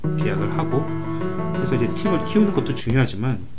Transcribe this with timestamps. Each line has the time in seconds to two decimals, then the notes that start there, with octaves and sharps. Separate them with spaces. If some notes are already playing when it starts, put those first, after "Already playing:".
0.04 D#3 F#3
0.21 F#3
0.38 A2
0.54 A2
0.71 A3
0.88 A2
1.04 A2
1.21 F#3
1.38 E3 A3
1.54 F#3
1.72 A2
1.88 A2
2.06 A3
2.22 A3
2.39 F#3
2.55 A2